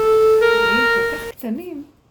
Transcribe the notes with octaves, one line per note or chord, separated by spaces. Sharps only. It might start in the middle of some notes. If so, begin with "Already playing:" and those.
Already playing: A4
A#4